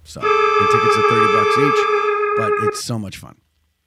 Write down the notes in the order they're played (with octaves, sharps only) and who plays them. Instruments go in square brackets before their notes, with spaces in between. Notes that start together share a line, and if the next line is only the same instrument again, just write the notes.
[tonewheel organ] G#4 [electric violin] A4 D6